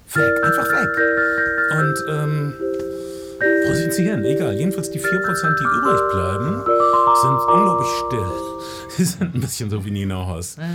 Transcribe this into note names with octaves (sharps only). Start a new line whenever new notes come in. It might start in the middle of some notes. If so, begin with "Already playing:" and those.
E4 A#4 D5 F6 A6
E6 G6
F6 A6
E4 A#4 D5 G6 A#6
F6 A6
G6 A#6
F6 A6
E4 G4 C5 E6 G6
E4 G4 C5
E4 G4 D5 G6 A#6
E4 G4 D5
G4 A#4 D5 F6 A6
E6 G6
E6 G6
D6 F6
G4 A#4 D5 C6 E6
F4 A#4 D5 E6
D6
C6
A#5 D6
F4 A#4 D5 A#5 D6
E4 G4 C5